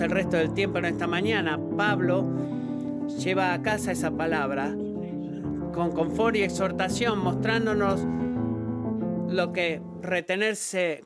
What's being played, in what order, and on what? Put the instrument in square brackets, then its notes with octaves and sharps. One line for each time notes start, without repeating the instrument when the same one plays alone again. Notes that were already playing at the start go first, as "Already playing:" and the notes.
Already playing: [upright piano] D2 A3
F3
D2
A2
G#4
A2
G#3
E3
G#2
E3
D4
E3
C3
C3
E3
D4
B3
D4
D4
D4
C3
D4
C3
E2
B3
D3
B3
G#3
D3
G#3
G#3
F3
D3
D3
D2
F3
F3
D3
E2
B3
F3
F3
B3
C2
G#3
C3
G#3
B3
E2
E2
B3
B3
A2
B3
B3
A3
F3
F3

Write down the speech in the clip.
el resto del tiempo en esta mañana. Pablo lleva a casa esa palabra con confort y exhortación, mostrándonos lo que retenerse,